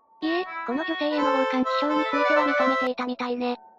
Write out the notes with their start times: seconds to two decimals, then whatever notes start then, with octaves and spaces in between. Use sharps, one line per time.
0.23 F#4
0.47 E4
0.70 F#4
1.11 B4
1.18 A4 C5
1.65 C5 E5
1.89 A4 C5
2.05 E5
2.12 B4 D5
2.24 D5 F#5
2.36 C5 E5
2.47 D5 F#5
2.60 C5 E5